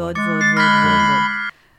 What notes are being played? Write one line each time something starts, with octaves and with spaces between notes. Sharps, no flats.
G#3 D6 A6 C#7
A6 C7
B5 F6 F#6 G#6 A#6 B6
C7